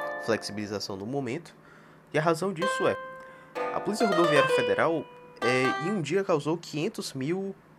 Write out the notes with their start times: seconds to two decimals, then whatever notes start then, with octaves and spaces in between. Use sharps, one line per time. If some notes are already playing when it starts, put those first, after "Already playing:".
Already playing: D3 F3 G#3 D5
2.62 C5
3.55 C3 F3 B3 D4
4.00 F5
4.12 D#5
4.24 D5
4.36 C5
4.49 B4
5.42 G4
5.64 G4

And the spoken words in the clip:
flexibilização no momento. E a razão disso é: a Polícia Rodoviária Federal é, em um dia causou 500 mil